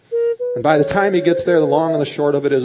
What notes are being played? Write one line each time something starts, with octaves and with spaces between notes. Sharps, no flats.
A#4
B4
C#5
C#5
C5
A#4
C5
B4
E5